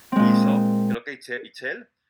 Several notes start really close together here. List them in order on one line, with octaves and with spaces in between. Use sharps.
C4 G#3 A#2